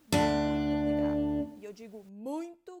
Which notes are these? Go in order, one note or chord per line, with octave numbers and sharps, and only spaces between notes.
D2 D4